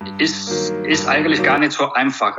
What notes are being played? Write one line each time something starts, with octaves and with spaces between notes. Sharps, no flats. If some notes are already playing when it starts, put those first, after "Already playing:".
G2
D#3 F#3 A#3
G2
D#3 F#3 A#3